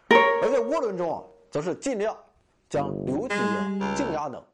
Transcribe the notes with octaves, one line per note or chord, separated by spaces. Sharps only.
A#4 C#5
G1
G3 G#3
C#2